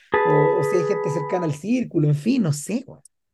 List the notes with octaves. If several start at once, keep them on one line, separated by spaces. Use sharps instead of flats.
G#4 B4 A5